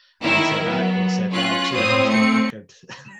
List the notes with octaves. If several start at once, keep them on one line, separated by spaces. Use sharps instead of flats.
D#3 E4 A#4
F#3 B3
C#4 F4 F#6
A2 C4 C5 C#5 D#6
A3 C4 C#7